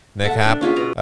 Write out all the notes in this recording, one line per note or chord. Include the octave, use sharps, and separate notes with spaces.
A4 E5 F#5 A5
D4
C#4 F4 G#4 E5
B2 A#5